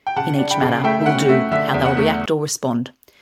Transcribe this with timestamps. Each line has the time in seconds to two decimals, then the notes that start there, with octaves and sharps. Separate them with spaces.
0.07 G5
0.16 C#3 F#5 A5
0.39 D4
0.50 G5 B5
0.62 C#3
0.84 A3 E5 G5
1.01 E5
1.06 C#4 F#5
1.29 A3 E5
1.51 D3 E5
1.74 E2
1.86 F#5
1.97 A3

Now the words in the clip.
in each matter will do, how they'll react or respond.